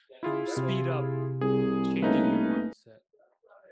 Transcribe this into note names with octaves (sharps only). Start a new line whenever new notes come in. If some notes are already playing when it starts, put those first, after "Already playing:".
E4 F4 G#4
C3
C2 G#4
A3 A#3 C#4 D#4 B4